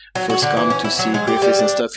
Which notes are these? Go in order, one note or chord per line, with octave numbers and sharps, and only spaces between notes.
F#3
F#4
D3
E3
C#4
E4
F#3
G#3
G4
G3
D4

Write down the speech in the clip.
first come to see Griffiths and stuff.